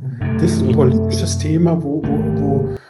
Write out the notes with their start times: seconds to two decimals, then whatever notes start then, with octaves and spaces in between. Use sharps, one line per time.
0.21 F#2 C3 A3
2.03 G#1 A3 A#3 G4